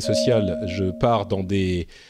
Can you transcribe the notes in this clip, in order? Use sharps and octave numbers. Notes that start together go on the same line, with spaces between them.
A#3 C#5 D#5